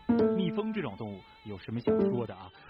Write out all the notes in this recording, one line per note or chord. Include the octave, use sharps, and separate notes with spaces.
A#3
A3
A3
G3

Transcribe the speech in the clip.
蜜蜂这种动物有什么想说的啊？